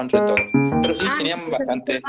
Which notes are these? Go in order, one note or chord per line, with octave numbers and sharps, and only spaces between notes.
G#3
D7
C#3
D#2
G7
F#6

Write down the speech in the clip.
entre todos. Pero sí, ah, tenían bastante...